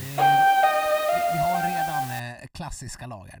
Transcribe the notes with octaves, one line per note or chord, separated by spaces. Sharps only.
G5
D#5
F5
G5